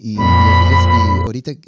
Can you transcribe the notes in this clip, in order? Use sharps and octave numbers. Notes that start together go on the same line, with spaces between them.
F2 A#2 B5